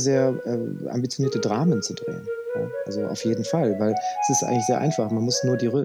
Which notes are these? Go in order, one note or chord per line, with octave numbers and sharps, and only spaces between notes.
B4
G#4
A#4
A#4
A#4
A#4
A#4
B4
C#5
A#4
B4
C#5
E5
F#5
G#5
F#5
E5
B4
C#5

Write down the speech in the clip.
sehr äh, ambitionierte Dramen zu drehen. Ja, also auf jeden Fall, weil es ist eigentlich sehr einfach. Man muss nur die,